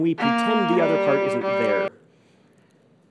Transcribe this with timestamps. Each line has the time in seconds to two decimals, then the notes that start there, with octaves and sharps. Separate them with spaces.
0.18 A#3
0.80 G3
1.42 G3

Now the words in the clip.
we pretend the other part isn't there.